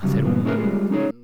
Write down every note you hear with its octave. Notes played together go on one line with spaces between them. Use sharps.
D2 C#3 F#3 G3
G2 E3 B3
C#4 E4 G#4 A#4 B4
G3 G#3 F4 G#4
C#4 D#4 G#4 C#5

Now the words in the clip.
a hacer un